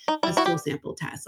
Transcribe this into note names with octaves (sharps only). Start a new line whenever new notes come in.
D#4
G3 E4
E4 F#4
G4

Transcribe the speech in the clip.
a stool sample test.